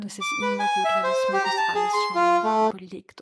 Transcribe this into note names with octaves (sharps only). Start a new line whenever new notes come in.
D6
B4
G#5
E5
C5
G4
A#5
A5
G#4
C6
F4
A3